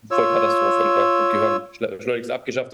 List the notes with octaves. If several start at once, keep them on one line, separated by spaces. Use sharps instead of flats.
F4 C#5 E6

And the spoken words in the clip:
Vollkatastrophe ne? und gehören schleunigst abgeschafft.